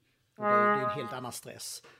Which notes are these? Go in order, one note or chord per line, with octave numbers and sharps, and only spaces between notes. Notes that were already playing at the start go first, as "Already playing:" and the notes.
G#3